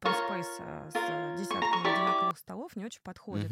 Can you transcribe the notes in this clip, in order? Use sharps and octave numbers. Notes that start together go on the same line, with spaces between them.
F4 A#4 C#5 C#6
F4 A#4 C#5
C#6
A#5
C#6
E4 G4 D5 C#6
D6